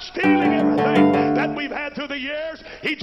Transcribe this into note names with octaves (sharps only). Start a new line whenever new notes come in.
G2 G5
D3 A3
G2
D3 A3
G2 F5
D3 A3